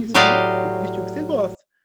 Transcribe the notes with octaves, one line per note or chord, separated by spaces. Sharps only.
A2 F#3 G4 D5 D#5 F5